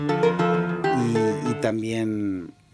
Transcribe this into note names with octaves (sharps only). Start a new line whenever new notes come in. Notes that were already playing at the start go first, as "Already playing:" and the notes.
Already playing: D3
F3 A4
F2 A#4
F3 A4
E2
E2
E2 G4
D3
A3 A4
D3
D3 A4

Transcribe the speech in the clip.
Y, y también,